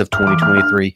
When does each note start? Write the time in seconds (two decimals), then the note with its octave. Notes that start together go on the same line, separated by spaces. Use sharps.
0.12 G2 F6
0.27 E3 D6
0.41 A#3 F6
0.57 D4 F6